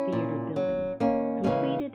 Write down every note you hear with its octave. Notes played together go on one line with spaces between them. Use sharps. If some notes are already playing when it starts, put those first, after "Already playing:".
Already playing: C#4 E4
A#2
F#3
D#2 A#3 C#4
C#3 E3 G#3 A#3 C#4